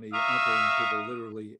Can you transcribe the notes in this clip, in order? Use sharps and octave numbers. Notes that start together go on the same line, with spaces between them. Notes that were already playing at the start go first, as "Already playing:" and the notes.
E5 F5 A#5 C#6 D#6 E6